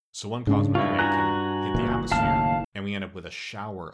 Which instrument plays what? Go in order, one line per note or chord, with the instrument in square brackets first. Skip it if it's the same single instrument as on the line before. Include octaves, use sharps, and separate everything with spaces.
[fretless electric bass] G#2 G#3 D4 [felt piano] C#3
[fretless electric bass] G2 [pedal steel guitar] E4 F4 [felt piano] C#6
[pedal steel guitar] F#4 G#5 A#5 [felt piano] F#6
[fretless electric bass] F#1 A#2 E3
[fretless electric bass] F#1 D#2 A2 [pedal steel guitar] F5 A5 F6